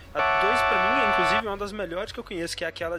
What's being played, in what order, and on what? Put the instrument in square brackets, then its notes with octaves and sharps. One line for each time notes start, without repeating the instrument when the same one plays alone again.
[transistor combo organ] C#5 E5 F#5 A5 D6